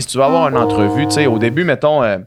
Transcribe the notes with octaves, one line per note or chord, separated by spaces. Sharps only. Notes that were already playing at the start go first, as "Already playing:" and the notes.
C4
G#2 A#4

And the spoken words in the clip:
Si tu veux avoir une entrevue, tu sais, au début, mettons, euh,